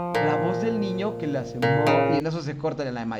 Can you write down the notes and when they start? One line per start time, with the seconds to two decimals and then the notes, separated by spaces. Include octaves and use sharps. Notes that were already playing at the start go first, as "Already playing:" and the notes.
Already playing: F3
0.14 A#2
1.62 A#2
1.87 C#3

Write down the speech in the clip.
la voz del niño que le hace mo y en eso se corta la, llama-